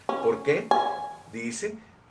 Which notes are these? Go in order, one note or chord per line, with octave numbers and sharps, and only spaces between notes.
C#4
G#5